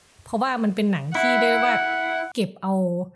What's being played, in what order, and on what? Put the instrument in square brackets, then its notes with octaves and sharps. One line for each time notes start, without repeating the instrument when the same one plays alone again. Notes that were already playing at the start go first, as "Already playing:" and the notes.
[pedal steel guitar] E4 [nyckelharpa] F#5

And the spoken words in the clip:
เพราะว่ามันเป็นหนังที่เรียกได้ว่าเก็บเอา